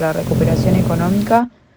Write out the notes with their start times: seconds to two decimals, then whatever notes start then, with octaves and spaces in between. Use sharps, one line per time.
0.25 F1 A#1